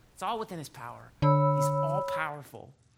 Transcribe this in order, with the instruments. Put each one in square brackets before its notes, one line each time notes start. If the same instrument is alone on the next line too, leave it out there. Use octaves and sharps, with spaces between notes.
[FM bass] D3 [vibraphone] C#5 B5 E6